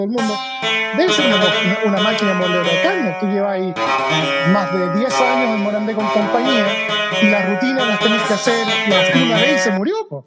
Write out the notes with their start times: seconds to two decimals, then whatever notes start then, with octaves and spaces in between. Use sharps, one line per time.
0.18 C4
0.62 A3
1.08 G#3
1.18 F#3
1.30 G#3
1.41 G#3
1.52 A3
1.97 G#3
2.11 A3
2.19 G#3
2.41 G#3
2.64 F#3
3.76 A2
3.86 C3
3.98 C3
4.10 D#3
4.21 C#3
5.10 C3
5.99 C3
6.21 A2
6.45 G#3
6.66 A3
6.89 G#3
7.11 F#3
7.78 G#3
8.01 G#3
8.18 A3
8.23 C4
8.46 C4
8.68 A3
8.90 F#3
9.13 E3
9.35 F#3